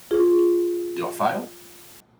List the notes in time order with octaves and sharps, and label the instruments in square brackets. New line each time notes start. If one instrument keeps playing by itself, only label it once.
[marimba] F4 G#4